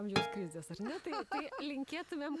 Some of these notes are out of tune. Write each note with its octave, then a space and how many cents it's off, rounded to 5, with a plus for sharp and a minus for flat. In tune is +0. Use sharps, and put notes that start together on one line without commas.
A#4 -5 F5 -5 G#5 +0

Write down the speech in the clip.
amžiaus krizės, ar ne? Tai, tai linkėtumėm,